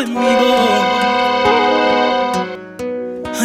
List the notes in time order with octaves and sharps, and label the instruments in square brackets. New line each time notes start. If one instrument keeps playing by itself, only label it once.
[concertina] B3 [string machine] C5 F#5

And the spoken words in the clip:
en mi voz. A